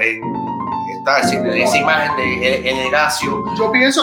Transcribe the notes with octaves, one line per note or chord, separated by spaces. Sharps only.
C3 F#3 A#3 C#4 A#5
A5
A#5
C6
A#5
A5
A#2 F#3 A3 C4 F5
D#5
C5
D#5
F5
F#5
A5
C6
D#2 D#3 F#3
A#5
C#6
A#5
C#2 C3 F#3 A3 C#4 C6
C6
A#5
C6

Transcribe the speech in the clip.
en, está en esa imagen de el Horacio. Yo pienso